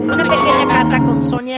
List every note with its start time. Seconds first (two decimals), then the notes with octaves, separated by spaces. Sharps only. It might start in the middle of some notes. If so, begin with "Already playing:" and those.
Already playing: G#2 A#3
0.09 F6
0.15 F3
0.29 C#6
0.40 C4 C#6
0.49 C6
0.69 D#2 A#5
0.96 C#3